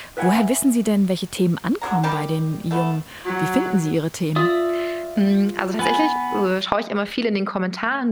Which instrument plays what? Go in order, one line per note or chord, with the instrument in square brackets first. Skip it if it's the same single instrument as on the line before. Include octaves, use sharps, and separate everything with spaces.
[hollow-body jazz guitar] B4 E5 F#5 G#5
[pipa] D3 F#3 A#5
D#3 G3 G4
A3 B3
[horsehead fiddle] F#3
[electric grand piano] F4 [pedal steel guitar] D5 E5 D#6
[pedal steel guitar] B3 B4 G#5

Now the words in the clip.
Woher wissen Sie denn, welche Themen ankommen bei den Jungen? Wie finden Sie Ihre Themen? Mm, also tatsächlich äh, schaue ich immer viel in den Kommentaren.